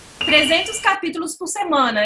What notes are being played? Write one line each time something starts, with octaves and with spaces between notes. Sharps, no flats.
F7
D7
F#7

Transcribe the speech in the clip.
300 capítulos por semana.